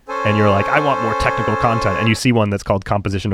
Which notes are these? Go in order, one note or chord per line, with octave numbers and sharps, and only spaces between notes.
C#4 A4 C5 G#5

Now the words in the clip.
and you're like, I want more technical content, and you see one that's called composition